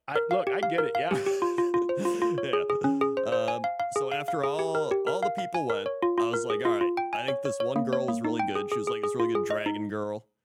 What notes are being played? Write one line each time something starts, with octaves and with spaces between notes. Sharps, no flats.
A#4
F5
G4
F5
A#4
F5
G4
G4
F4
F4
F4
C5
F4
F4
C#5
G#4
G#4
C#4
G#4
C5
C5
G#5
F5
F5
G#4
F5
F5
G#4
G4
A#4
G4
A#4
F5
F5
G#5
A#4
C#5
F4
F4
A#4
G#4
F4
F4
G5
G#5
C#5
C#5
C#5
A#3
C#5
A#3
D#4
G5
G#4
G#4
G#4
G#4
F4
G#4
D#5
D#4